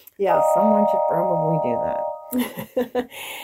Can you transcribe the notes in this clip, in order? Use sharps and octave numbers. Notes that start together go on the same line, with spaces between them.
D5 D#5 F5 G5 A#5 D#6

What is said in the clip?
yeah. someone should probably do that.